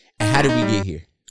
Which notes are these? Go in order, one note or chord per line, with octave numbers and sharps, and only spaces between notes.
D#4
D2
D#4
G3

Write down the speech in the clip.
And how did we get here?